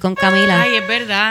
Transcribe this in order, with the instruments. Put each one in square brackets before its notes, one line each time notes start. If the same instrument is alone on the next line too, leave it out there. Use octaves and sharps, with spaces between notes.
[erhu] C#5